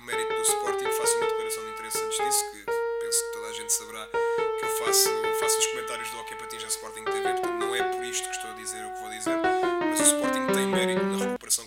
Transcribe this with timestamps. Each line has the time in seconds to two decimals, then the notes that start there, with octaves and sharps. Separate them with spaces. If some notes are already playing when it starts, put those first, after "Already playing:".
0.12 A4
0.30 A4
0.48 G#4
0.67 G4
0.85 A4
1.04 A#4
1.22 A4
1.95 A4
2.19 G#4
2.68 A#4
4.14 A#4
4.38 A4
4.63 A4
4.87 G4
5.06 A4
5.24 A4
5.42 A4
7.06 G4
7.25 F#4
7.43 F4
7.61 G4
7.79 F#4
9.26 E4
9.44 F#4
9.63 F4
9.81 D#4
10.00 D4
10.24 C4
10.48 G3
10.73 F#3
10.96 G3
11.21 B3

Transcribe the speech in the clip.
mérito do Sporting, faço uma declaração de interesse antes disso, que penso que toda a gente saberá que eu faço, faço os comentários do Hockey Patins na Sporting TV, portanto não é por isto que estou a dizer o que vou dizer, mas o Sporting tem mérito na recuperação